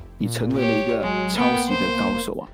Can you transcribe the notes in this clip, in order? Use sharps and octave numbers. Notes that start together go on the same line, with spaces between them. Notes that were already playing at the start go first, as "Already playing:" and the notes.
A#2
G4 C#5
F#3 G#3
A#3 B3 G5
C5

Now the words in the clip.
你成为了一个抄袭的高手啊。